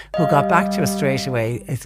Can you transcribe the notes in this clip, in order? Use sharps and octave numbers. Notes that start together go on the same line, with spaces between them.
G3 D#5 F5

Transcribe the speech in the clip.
who got back to us straight away.